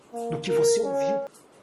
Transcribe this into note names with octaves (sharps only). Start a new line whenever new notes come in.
A#3
A#4
C#4